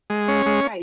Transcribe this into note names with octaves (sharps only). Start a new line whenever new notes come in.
G#3
C#4
G#3